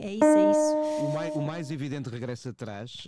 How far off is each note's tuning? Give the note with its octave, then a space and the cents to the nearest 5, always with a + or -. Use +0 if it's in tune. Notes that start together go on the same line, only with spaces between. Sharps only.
D#4 -35